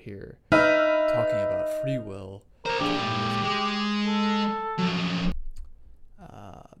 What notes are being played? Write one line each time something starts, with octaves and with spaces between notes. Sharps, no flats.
D#4 B4 E5 F6
A#4 C5 D5
D4 G4 G#4
A#2 A4
G#3
A4
F2 F#3